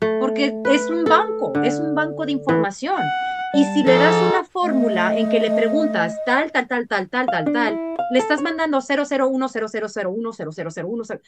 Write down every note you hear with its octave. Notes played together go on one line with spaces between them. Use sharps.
A3
B4
A4
D3
E3
F#5
G3 A5
G#2 F3 A4
A3 D#5
F5
D4
E4
F5
A4
C#5